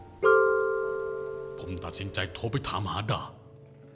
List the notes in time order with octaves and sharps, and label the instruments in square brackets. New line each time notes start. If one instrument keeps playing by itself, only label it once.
[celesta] G4 A4 C5 C6 D6 F6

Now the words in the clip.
ผมตัดสินใจโทรไปถามหาดา